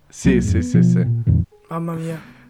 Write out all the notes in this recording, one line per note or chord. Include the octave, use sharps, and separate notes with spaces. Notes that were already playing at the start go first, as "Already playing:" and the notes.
C2 C3 F#3 A#3
F2 G#2
B3
B2 F3
A#2
C2 F2 A#2 D#3